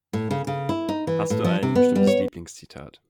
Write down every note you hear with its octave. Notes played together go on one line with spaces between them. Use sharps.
A2
C#3
C#3
E4
D#4
E3
A2
F3
C3
B3
G3
C#5